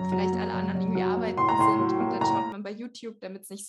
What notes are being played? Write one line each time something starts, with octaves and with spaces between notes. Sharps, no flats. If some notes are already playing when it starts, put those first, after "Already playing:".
Already playing: F#2 A#5
F#3
A#3
F#2
F#2
F#3
A#3
A2 C6
A#5
A2 C6
F#3
A#3
A2 A#5